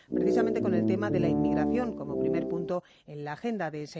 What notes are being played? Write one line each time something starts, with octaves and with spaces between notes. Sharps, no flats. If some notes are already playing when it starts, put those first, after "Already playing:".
B1 B2
A2
D2 D3
C2 C3